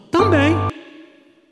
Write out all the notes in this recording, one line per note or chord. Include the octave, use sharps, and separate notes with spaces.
G1 D6